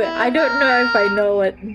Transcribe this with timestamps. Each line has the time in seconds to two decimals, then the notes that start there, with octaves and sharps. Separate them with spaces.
0.02 E4
0.37 A#5 F6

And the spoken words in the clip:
I don't know if I know what